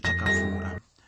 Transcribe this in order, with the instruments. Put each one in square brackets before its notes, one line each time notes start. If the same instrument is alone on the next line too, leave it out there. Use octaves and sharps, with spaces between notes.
[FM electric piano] F2 [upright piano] A#6
[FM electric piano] G3 [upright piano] A#6